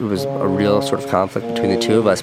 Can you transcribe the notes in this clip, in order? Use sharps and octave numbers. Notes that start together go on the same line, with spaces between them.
C#3
A#2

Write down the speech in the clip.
was a real sort of conflict between the two of us.